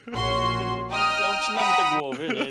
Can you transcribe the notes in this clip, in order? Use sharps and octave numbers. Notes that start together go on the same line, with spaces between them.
A#1 C#4 F#4 C6
D#5 G5 A#5 D#6 F6
F#5 G5 A#5 B5 D#6